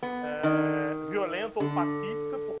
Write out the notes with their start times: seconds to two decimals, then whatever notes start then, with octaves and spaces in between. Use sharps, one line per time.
0.03 B3
0.43 D#3
1.60 D3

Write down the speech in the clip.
É, violenta ou pacífica, por